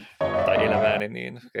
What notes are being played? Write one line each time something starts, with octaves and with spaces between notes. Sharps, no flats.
G1 C#5 D#5
D#5
D5 E5
G2 D3 D#5 F5
E5 F#5